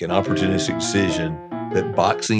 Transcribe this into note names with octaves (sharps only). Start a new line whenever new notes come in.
E4
C3 D#3
F4
A#2 E4
F4
E4
F3 D#4
A#2 E4
G#4
G4
F3
G#4